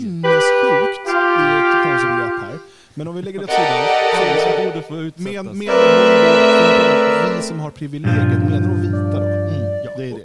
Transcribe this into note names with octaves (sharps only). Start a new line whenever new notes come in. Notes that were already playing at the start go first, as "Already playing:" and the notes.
G4 B4
F4 G4
G4 A4 A#4 D5 D#5 F#5
A3 C4 A#4 B4 D5 E5 E6
G2 A#2 F3
D5